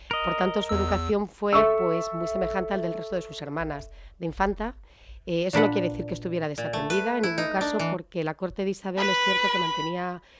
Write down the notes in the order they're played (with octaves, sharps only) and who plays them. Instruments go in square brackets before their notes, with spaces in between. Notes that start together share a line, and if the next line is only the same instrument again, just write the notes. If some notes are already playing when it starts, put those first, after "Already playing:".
[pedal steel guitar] A#4 D#5
[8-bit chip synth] E2 E6
[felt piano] A4 E5 C#6 E6
[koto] A#2 D4 B4 F#5
A#2
A3
B4
E4
D#4
D4
E3
[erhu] B4 [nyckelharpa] B5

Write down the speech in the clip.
Por tanto, su educación fue pues muy semejante al del resto de sus hermanas, de infanta. Eh, eso no quiere decir que estuviera desatendida en ningún caso, porque la corte de Isabel es cierto que mantenía